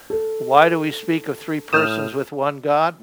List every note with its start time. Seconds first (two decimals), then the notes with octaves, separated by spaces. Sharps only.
0.10 A4
1.73 A2 D#6 F6 G6 E7